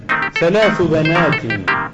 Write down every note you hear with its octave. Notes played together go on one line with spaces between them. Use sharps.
D#3 A3 C4 D#4
G4
A4
D#3 A3 C4 F#5
C5
C3 D#3 G3 A#3 A#4
A4
G4
C3 D#3 G3 A#3 G4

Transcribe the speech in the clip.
ثلاث بنات